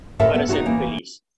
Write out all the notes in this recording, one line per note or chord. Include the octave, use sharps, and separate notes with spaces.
D2 A2 A4 A#4 E5 A5
B3 A4
D#4 F4 F#4
E3 A#3